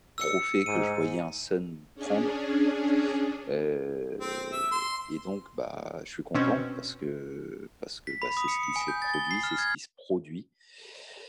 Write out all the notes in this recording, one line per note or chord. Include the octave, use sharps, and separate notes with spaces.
E6 C#7
G#2 D#7
C#4 D4 G#4
C4
E5
C6
B2 C4 C#4
B6
B5
D#6
C#7
C#7
G#5
G6
A6
G7
C7
F6
G#6